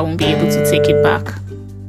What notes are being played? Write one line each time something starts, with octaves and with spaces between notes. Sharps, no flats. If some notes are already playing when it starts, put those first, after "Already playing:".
D3 G#3